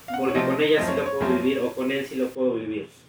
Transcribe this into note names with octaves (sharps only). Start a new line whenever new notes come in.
F5
F#5
C#5
C3 F3 A3 C4 D#5
F#2 F3 A3 C4 D#5
C#5
C5
C#5
F#2 F3 A3 C4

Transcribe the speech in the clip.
porque con ella sí lo puedo vivir o con él sí lo puedo vivir,